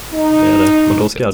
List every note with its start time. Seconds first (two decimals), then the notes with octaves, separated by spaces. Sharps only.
0.14 D#4